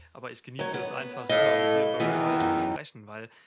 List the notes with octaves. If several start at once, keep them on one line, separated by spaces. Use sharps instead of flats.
F#3 C#5
B3
A2 D#5 F5
E2 D#3 E3 B3
F#2